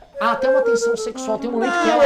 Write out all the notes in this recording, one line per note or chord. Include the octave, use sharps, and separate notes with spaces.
C#5
C5
A#4
A#4
A4
C4
C#4
C#4
F4
D#4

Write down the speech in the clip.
Há até uma tensão sexual. Tem um momento que Não, ela.